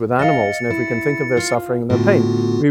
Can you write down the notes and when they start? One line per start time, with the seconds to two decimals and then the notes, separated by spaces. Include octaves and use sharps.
0.19 D#5 F5 A6 C#7
0.70 E4
1.37 F4
1.90 A2 D3 B3 F4 F#4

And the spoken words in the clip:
with animals and if we can think of their suffering and their pain. We